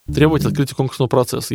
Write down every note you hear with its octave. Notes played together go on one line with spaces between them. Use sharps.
D2 D3
D3 E3
D3 G3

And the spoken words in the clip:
требовать открытия конкурсного процесса.